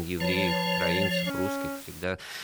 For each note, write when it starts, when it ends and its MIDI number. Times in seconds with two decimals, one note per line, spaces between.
0.20 1.30 53
0.20 1.07 71
0.20 1.30 73
0.20 1.07 81
1.26 1.76 61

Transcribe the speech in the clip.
евреев, украинцев, русских всегда